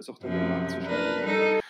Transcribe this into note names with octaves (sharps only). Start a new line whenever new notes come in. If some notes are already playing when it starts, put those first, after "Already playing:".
F#2 C3 F3
D4 A#4 B4
G3 D#4 A4